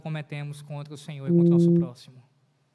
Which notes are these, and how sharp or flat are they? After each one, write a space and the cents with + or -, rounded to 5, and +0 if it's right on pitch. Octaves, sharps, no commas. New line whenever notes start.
F3 -35